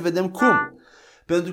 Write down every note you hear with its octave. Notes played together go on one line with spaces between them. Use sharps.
D4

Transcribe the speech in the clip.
vedem cum. Pentru